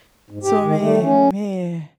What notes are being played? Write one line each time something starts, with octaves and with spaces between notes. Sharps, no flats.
G#2
G4
D#3
A3
C#4